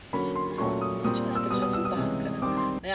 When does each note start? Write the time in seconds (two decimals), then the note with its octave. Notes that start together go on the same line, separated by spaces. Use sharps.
0.13 D3 F#3 A#3 C#4 B5
0.35 C6
0.58 A#2 F#3 A3 C#4 C#6
0.81 D#6
1.04 A#2 G3 C4 D#6
1.35 E6
1.50 B2 G3 B3 D#6
1.62 D#6
1.73 E6
1.85 D#6
1.96 C3 E3 G#3 C#4
2.42 D#3 G3 C4 D6
2.57 C6